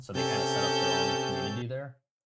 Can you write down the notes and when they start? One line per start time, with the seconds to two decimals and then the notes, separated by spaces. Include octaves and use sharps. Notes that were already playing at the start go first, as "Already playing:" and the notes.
0.15 C3 C#4 A4 G6